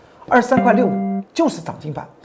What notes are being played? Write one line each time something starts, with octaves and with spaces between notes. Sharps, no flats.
G3 G4 F5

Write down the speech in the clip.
二十三块六，就是涨停板。